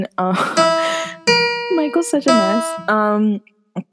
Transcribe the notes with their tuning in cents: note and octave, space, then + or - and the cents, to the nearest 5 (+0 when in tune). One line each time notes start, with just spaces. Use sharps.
E4 -15
A#4 +35
E4 -15